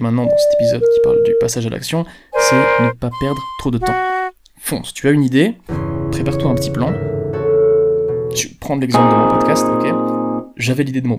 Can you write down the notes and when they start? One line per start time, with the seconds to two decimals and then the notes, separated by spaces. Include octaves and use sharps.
0.24 D5
0.80 A#4
2.34 A#4 C5 D5 G#5
3.12 C6
3.79 F#4
5.69 E2 G2 C#3 C#4 C6
6.26 C#5
6.87 G1 G#2 A#4 E5
7.33 C4 F#4 A4 C#5
8.08 B2
8.94 A#2 C4 D#4 G#4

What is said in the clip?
maintenant dans cet épisode qui parle du passage à l'action, c'est ne pas perdre trop de temps. Fonce, tu as une idée, prépare-toi un petit plan. Je vais prendre l'exemple de mon podcast, ok. J'avais l'idée de mon